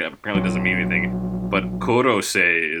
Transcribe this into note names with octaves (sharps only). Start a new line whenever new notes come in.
A#1 F#3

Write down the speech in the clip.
it up, apparently doesn't mean anything, but Korose